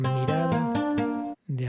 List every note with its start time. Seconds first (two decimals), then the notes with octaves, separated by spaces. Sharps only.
0.04 C4
0.28 C4
0.52 A#3
0.75 D4
0.98 A#3